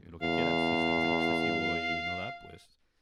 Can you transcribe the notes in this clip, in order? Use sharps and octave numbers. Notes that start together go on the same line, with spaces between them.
E2 F5